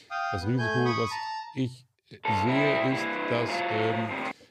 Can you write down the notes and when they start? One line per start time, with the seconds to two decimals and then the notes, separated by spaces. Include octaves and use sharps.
0.11 F5 G5 D#6
0.40 B3
0.59 A3 G#5 G6
0.85 B5 C#6 D#6
1.11 A5 A#5
2.25 B1 A4
2.48 C4 E4
2.91 C2 E3
3.48 F#3 F4
4.09 D2 C3